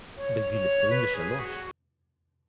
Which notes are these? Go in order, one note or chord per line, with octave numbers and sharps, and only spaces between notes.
C#5
C#5
B4
G#4
F#4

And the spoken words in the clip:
בגיל 23.